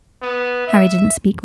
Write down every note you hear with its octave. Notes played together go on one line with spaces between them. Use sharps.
B3
E5